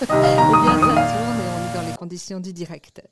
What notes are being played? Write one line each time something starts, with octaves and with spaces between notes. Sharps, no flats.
C2 C3 D#3 D#5
F5
D#2 D#3 A#5
D#6
F2 D#3 D#6
D#6
A#2 F5